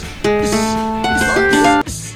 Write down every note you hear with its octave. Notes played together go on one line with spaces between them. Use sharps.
G#3
A3
F#5
C5
G4
D4
F5